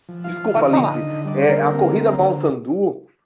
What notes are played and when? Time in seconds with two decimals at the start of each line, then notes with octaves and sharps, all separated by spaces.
0.09 F3
0.24 F4 F5
0.32 F3
0.49 F5
0.55 D3 D#4 D#5
0.79 D3
1.02 D3
1.25 G3 D5
1.37 C5
1.49 D3 A#3 A#4
1.73 C4
1.95 D3
2.19 D3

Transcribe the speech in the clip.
Desculpa, Lindy. É, a corrida Mountain Dew